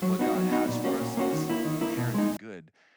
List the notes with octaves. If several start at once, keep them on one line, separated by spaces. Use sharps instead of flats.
F#3
B3 D#4 F#4
F#3
B3 D#4 F#4
A#2
A#3 C#4 F#4
A#2
A#3 C#4 F#4
D#3
A#3 E4
D#3
A#3 E4
B2
G#3 D#4